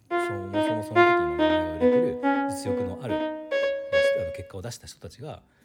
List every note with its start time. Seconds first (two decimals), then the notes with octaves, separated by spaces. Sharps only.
0.11 F4
0.54 D#4
0.96 F4
1.39 D#4
1.81 B3
2.23 C#4
2.66 B3
3.09 D#4
3.52 C#5
3.93 C#5